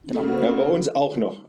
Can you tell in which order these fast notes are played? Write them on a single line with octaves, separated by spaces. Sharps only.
A3 C#3 A#3 F#4 C4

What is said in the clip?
Genau. Ja, bei uns auch noch.